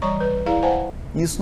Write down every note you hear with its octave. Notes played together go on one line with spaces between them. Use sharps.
E3 G3 C#5 D5 A#5 C#6
B4
E4 G#4 D5 F5 A#5
C5 F5 F#5 G#5 A5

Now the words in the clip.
Isso